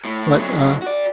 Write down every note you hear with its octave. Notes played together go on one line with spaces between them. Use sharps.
A2
D3 F#3
F#4 D5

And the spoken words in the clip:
but, uh,